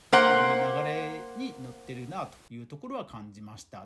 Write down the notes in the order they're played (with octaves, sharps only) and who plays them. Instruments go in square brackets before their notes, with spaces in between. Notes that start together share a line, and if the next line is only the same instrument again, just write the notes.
[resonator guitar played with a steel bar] A#3 C5 F#5